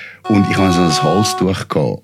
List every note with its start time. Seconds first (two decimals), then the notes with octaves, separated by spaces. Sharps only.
0.25 F#4
0.57 F#4
0.90 F#4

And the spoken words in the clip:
Und ich hatte so ein Halstuch gehabt.